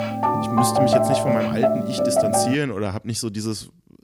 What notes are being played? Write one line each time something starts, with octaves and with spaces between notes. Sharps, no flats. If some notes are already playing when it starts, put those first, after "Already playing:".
Already playing: A2 D5 G5
C4
A5 D6
A2
A2 G5 C6
D5 G5
A2
E5
A3
E5
A2 D5
A2
E5
G3
C4 D5
E5
A2
D5 G5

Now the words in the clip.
ich müsste mich jetzt nicht von meinem alten Ich distanzieren oder habe nicht so dieses,